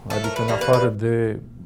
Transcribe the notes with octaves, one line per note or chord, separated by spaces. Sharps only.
A2 F3 A3 A4
A#4
B4
E3 G3 A#3 A#4
B4
B4